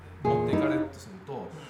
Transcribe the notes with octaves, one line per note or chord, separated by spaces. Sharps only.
E2 A#2 G#4
D#4 E4 G4 C#5 D5